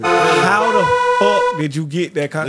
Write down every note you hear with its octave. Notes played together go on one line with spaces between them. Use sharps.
F3 F4 A4 F#5 D#6
B4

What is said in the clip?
Hey. How the fuck did you get that kind?